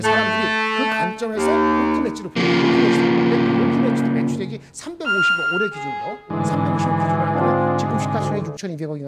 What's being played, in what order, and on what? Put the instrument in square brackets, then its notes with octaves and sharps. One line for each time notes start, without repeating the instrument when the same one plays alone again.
[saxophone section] A3
D#2
[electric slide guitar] C#3 F3 A#3
[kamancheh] F6
G#4
[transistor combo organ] G#2 D3 G#3 [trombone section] E3
[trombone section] C4 D4 F4
C3
D2